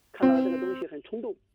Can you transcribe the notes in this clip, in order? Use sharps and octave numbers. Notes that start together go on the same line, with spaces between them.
C4